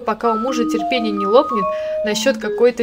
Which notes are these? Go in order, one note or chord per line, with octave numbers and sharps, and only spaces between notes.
E6
D#4
F5
D#4
D#6
C#6
D#5
A3
G#4